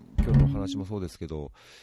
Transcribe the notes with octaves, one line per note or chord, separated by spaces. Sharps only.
G3
F#3
C#3
A#3
C#4